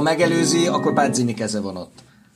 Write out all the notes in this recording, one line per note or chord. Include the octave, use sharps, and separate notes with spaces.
A4
C#3 G#3 C4
F#3 C4 F#4
G#3 C#4 D#5
A#3 C#4 A4